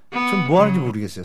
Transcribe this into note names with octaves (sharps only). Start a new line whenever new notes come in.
B3
C#3 F#3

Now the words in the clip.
좀뭐 하는지 모르겠어요.